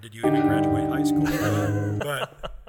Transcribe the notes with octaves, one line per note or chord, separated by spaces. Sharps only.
D3 D#4 G4
G2
G2
D3
D#3
G#2
G#2